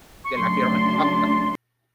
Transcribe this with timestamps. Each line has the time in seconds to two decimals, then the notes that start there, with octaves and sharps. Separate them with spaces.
0.24 C#6
0.35 C#3 F#3 A3 D4 C6